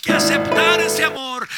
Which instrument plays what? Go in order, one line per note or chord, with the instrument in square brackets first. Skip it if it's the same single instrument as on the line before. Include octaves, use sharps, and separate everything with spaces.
[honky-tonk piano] G#1 [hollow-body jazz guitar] E4 [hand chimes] D5 D#5
[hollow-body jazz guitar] A4 B4 [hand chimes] E5